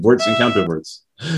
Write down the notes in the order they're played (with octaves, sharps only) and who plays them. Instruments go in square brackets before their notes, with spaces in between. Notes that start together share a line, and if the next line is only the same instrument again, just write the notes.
[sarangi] E5